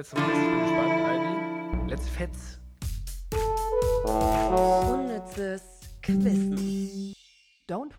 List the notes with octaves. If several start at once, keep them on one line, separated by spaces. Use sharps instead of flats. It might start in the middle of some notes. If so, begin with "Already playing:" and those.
D3 F3 D4 E4
B1
A4
B4
A2
F#3
G3